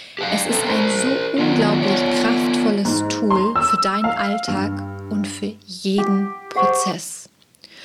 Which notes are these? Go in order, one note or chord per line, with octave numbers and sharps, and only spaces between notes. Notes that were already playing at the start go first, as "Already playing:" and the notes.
G4 B4 F5
C4 A4 B4
A#4 C5
D#3 F#3 B3 F4
B3 F4 C#5 D5
G#2
C6
E6
F5
G2
G4
G#4 C5 F#5 C#6